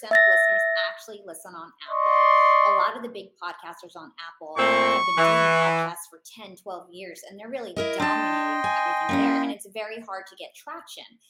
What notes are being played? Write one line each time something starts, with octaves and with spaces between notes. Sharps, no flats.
E5 A6 A#6
D5 D#5 C6 C#6
A#2 A3 C4 C#6
E3
E4 A#4 D#5
D4 D#5 G5 A5 C6
G#5
A#3 C#4 E4